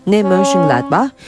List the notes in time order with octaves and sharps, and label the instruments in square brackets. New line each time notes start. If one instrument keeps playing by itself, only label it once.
[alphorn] C#4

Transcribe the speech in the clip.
Ne Mönchengladbach